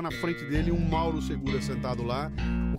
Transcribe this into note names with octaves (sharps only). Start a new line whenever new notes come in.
A#2
F#1
C2
C#2 D3
A#1 A#2